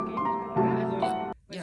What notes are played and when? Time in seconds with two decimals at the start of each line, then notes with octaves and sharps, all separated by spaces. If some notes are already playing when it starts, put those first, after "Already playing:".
Already playing: C2 C3 F#3 A3 D6
0.17 C6
0.25 A#5
0.56 C2 C3 F#3 A3 A5
1.02 F#5